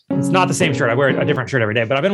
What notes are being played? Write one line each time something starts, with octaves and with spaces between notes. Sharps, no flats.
C#3 F#3 C#4
B2 A#3 C#4 G#4
F3 A#3 C#4 G#4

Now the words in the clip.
it's not the same shirt i wear a different shirt every day but i've been